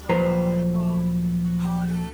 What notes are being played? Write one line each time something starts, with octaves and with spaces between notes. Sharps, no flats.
A#2 F3 F#3 B4 C5 A#5